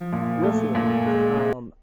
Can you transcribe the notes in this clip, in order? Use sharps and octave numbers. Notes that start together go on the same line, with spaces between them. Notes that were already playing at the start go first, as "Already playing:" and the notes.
Already playing: F3
A#2
A3
A#2
G#3
G#3